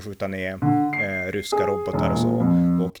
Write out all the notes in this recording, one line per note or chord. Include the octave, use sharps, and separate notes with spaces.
D3
C7
G#4
E1
A#2
F2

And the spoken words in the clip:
skjuta ner eh, ryska robotar och så. Och